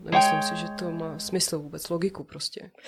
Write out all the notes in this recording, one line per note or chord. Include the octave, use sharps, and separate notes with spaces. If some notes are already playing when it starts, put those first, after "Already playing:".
G#3 C#5 F#5 G5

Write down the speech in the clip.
Nemyslím si, že to má smysl vůbec, logiku prostě.